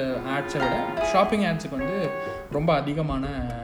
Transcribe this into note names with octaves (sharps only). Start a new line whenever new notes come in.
A2 C#3 F4
F5 G5 A#5
E4 G#4
F#4 G4 C#5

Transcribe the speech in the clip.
ஆட்ஸை விட ஷாப்பிங் ஆட்ஸுக்கு வந்து ரொம்ப அதிகமான